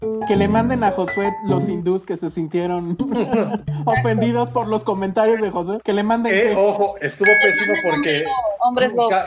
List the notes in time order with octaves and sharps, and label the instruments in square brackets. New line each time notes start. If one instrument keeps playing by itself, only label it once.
[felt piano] A3
G#5
F1
F#1
C#5
B6
A5
C#3
G#3
[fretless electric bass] C#4
G#3
D3
B2
[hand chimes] G#6 C#7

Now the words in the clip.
que le manden a Josué los hindús que se sintieron ofendidos por los comentarios de Josué, que le manden Eh, ojo, estuvo pésimo porque. Hombres lobo,